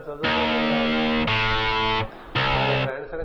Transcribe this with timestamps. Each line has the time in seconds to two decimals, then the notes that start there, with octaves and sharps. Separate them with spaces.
0.25 D#2
1.28 A2
2.36 C2